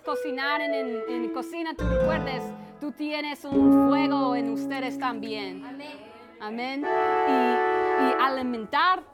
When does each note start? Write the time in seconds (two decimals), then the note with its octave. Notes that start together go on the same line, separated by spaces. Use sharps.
0.04 B4
0.41 E5
0.68 A4
0.85 A4
1.06 E4
1.79 A#1 A2 F3 F4 C5
2.00 E3 G#3 B3 A4
3.52 C#4 G#4
6.83 E4 F#4 G#4 A4 D5 E5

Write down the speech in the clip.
cocinaren en, en cocina, tú recuerdes, tú tienes un fuego en ustedes también. Amén. Y, y alimentar